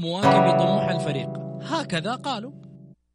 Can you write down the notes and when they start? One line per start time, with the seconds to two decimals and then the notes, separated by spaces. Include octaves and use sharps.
0.23 C#3 E3 F#3 G3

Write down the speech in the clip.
مواكب لطموح الفريق. هكذا قالوا.